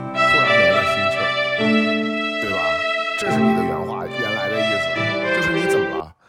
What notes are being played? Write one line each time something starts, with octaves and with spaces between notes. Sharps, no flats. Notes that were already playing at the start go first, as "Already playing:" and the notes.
Already playing: C3 G3 E4
E5
D5
E5
D5
A3 D4 A4 E5
E5
C3 A3 C4 G4
D5
E5
E3 G3 E4 D5
C5
G4